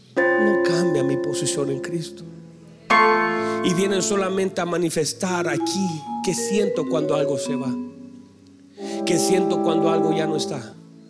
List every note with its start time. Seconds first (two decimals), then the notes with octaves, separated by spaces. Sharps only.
0.17 C#4 F4 C5 A6
2.90 A3 F4 C#6
5.28 F4
5.48 E4
5.60 G#5
5.89 G#5
6.06 A#3
6.38 A#4
6.59 B4
6.75 C4
6.87 F#4
7.00 C#5
7.18 G#4
7.46 B3
8.80 G3 G#3 C#4 E4 G4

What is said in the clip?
no cambia mi posición en Cristo. Y vienen solamente a manifestar aquí que siento cuando algo se va que siento cuando algo ya no está,